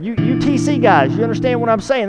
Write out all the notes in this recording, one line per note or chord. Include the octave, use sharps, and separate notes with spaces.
A#2 D3 E3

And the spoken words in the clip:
You, you TC guys, you understand what I'm saying?